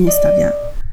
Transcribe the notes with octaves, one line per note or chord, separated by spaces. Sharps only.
D5 D#5